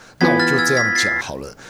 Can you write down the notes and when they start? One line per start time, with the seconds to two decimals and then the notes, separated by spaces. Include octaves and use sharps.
0.21 E3 B3 F4 G#6 B6
0.40 F6 A6
0.58 E6 G#6
0.77 G#6 B6
0.95 A6 C7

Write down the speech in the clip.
那我就这样讲好了。